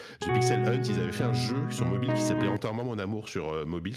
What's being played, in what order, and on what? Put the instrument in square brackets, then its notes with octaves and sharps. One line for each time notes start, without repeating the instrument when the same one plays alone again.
[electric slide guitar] G#4
B2 F#4
G#3
G#3
B2
B2
B2
G#3 D#4
G#3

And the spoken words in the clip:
The Pixel Hunt. Ils avaient fait un jeu sur mobile qui s'appelait Entièrement mon amour sur mobile.